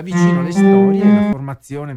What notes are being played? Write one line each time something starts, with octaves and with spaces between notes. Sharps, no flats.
F3
G3
G#3